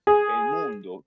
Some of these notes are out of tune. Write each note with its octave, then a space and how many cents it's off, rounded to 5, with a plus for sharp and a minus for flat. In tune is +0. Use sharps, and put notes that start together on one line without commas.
G#4 +0